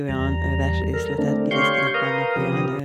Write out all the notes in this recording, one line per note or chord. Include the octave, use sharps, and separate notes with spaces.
E2 G3 A#5
A4 A#4 A#5
D3 A3 C4 D4
G4 C#5 F5 C6 C#6 G6
A#4 B4 F5 A#5 D#6
C3 F3 G4 D#6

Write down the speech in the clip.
olyan versrészletet, Pilinszkinek vannak olyan